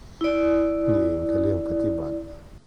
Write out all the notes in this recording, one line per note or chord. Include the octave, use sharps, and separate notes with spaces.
E4 D5